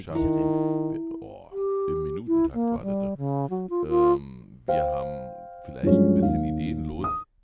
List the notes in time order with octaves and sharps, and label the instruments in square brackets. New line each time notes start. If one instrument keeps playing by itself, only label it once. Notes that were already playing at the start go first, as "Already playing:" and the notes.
[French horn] D#3 [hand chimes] E4
[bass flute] G4
E4
A#3
G3
C#3
F#3
F4
F4
[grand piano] C5 F5 G5
G2 F3 F#3 G#3 C#4
D#2 D#3 F5
D#6